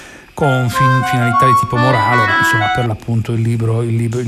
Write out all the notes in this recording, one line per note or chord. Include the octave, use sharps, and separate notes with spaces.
F5
C5
F#5
F5
C#6
D4
B5
F#4
E4
F#5